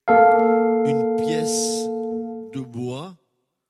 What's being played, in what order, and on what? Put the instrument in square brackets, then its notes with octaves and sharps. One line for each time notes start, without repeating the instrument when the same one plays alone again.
[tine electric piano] A#3 A4 F5